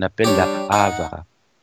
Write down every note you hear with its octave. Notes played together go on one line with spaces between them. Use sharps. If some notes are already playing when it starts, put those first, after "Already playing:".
G3 D4 G4 C#5
D#4 F#5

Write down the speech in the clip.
appelle la Ahavara.